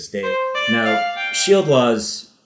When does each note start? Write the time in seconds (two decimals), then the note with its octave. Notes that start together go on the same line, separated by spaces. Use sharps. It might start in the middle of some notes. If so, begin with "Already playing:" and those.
0.23 C5
0.55 D5
0.86 F5
1.16 G5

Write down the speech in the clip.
state. Now, shield laws